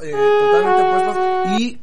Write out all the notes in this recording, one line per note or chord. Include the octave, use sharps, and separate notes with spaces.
G#4
F#4
F#4